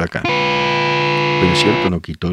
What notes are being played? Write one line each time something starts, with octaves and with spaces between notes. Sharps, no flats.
F4 B4